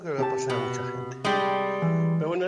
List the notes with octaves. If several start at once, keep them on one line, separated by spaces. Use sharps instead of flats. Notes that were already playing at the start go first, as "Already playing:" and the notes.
C3 G4 A5
B2
G3 G#3
E3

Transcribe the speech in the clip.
que va a pasar a mucha gente. Pero bueno,